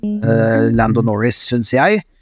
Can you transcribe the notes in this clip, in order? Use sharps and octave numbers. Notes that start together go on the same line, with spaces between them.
G#3
C#3
C#4
G1
C3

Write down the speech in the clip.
uh, Lando Norris, syns jeg.